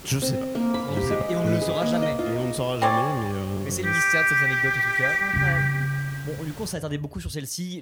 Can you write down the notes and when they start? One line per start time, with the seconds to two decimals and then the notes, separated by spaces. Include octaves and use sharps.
0.22 C4
0.55 A#3
0.74 B5
0.97 G4
1.11 G#3
1.47 B4
1.61 G#4
1.82 A#3
2.02 D#5
2.19 F4
2.82 C4 G#4 C#5 D5
3.85 G4
5.33 F2 C#3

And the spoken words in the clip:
Je sais pas. Moi non Je plus. sais pas, Et on ne le saura jamais. Et on ne saura jamais, mais. euh, Mais c'est le mystère de cette anecdote en tout cas. Incroyable. Bon, du coup, on s'est attardé beaucoup sur celle-ci.